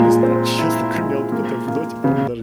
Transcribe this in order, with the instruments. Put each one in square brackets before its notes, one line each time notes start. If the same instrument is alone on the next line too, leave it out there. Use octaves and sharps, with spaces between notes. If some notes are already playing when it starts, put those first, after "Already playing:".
Already playing: [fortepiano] A#2 [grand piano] G#3
[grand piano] C4
E4
G#3
A#3
A#3
C#3